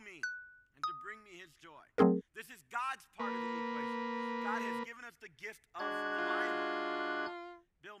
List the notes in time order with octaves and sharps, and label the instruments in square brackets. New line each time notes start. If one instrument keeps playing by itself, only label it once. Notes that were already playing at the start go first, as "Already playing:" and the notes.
[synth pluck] F#6
D#6
F#3 A3 C4 G#4 A#4
[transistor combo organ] A#3 B4
[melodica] G#3 F#4 [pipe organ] D4 F#6 G#6
[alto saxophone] F4